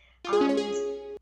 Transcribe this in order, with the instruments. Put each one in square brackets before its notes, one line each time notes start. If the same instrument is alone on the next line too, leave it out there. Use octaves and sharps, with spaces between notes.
[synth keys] F4
G#4
C#4
C#5
G#4